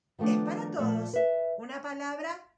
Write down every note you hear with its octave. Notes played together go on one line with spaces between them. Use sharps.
D#3 F3 A3 B3 D4
A#2 F3 A3 D5
B4 E5